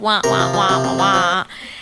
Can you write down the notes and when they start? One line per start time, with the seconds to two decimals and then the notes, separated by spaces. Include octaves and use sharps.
0.24 C3 A#4
0.39 F3
0.54 F3
0.69 C3
0.84 C3
0.99 F3
1.14 F3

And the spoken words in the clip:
Wah, wah, wah, wah, wah.